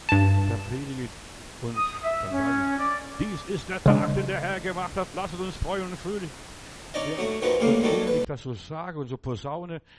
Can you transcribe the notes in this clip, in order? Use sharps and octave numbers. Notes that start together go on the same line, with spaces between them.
G2 A5
D#6
E5
C#4
D5
C#3 G#3 D4
C#4 D#4 D5 D#5
F#3 A3
D#3 F3 F#3 B4
A1 A2 G3 A#3 F5
D#3 F#3 G3 A4
B4